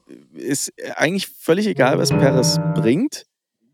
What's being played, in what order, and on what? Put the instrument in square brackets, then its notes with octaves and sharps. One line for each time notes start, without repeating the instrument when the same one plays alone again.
[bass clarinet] C#3
[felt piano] G2 D4 D#7 [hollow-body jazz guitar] D#3 [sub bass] E3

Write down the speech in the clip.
Ist eigentlich völlig egal, was Perez bringt.